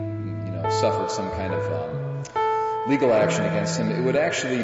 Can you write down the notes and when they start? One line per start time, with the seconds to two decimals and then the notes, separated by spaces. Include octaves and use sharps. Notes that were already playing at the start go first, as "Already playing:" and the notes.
Already playing: G#2 E4
0.64 A4
1.32 E2
1.41 F#2
1.50 G#2 B4
1.93 C#3
2.36 A4
3.22 E3